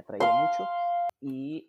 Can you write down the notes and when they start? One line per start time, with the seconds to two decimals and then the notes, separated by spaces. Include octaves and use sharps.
0.20 F5 C6